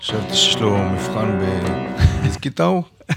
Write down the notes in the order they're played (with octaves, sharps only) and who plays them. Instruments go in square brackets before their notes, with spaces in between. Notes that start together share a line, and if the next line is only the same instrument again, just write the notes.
[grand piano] C2 [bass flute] F#3
[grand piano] G3
B2
C2
C2
G3
B2
C2
C2
G3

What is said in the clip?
חשבתי שיש לו מבחן. באיזה כיתה הוא?